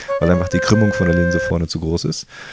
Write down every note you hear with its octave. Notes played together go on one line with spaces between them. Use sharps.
C#5
D5
C#5
C5
C5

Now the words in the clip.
weil einfach die Krümmung von der Linse vorne zu groß ist.